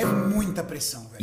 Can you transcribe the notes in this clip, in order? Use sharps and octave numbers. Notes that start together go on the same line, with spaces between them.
C3 D#3 F#3